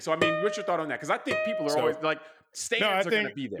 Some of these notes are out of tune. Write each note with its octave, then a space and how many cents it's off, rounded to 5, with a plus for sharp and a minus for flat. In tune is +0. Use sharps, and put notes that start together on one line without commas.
D#5 -25
D#5 +15